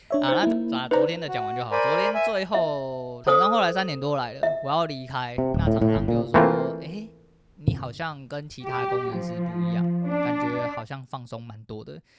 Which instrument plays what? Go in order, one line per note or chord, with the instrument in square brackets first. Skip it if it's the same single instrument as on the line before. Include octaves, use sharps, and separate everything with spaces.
[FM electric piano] D4 C#5 E5
[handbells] D#4 C5
[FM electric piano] A#3 E4
[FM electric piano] D#4 D5 [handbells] B4 C5 A#5
[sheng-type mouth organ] F#4
A#4 C5 D5 G#5 B5
E5 G#5
[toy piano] E5
A4 C5 D#6
E5
[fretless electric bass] C3
D1
A2
A2
G1
A#2
[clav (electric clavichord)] E3 A3 A#3 C4 F4
[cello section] G4
F3
D4